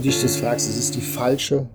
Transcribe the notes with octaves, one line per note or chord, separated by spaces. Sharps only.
D3 C#4 F4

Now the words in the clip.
dich das fragst, es ist die falsche